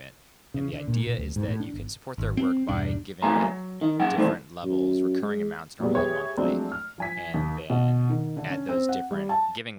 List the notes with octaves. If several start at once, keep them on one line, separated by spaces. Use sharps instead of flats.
C#3
D3
A#2
A#2
D2
G#2
A2
D4
G1
G#1
C4
E1 G2 G3 D4
F2 F#3 A3 A#4 G#5 A#5
F#3
D#3
F#2 F#3 F#5 G5
D#3 E3 G#3 A3 C4 D4
F#2
G#3
A#2 F#3 G3 B3 G#4
G4 G#4 B4 C#5 E5
F3 F#3 G#3 A3 C4 D4
F6
F3 G#5 B6
D#2
B2
D#3
D3
C#4
C4
F#5
G3
A5